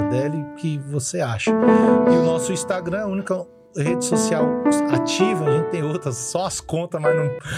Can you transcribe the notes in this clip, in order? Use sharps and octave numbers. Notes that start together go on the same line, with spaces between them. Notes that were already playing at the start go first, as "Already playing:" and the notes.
Already playing: D4
A3
B3
A3
A3
B3
B3
B3
A3
B3
D4
E4
F#4
A4
B4